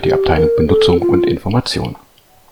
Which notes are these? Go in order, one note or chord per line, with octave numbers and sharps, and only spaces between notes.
G4
A#4
A4
F4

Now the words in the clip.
die Abteilung Benutzung und Information.